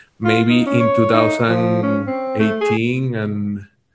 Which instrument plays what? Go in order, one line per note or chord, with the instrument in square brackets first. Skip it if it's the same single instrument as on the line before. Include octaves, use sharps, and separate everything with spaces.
[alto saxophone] F4
D#4
C#4
C#5
D#4
F3
C#4
C4
A3
G#4